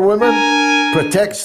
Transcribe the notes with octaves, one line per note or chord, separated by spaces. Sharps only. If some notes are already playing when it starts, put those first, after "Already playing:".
D4 A#4 G#5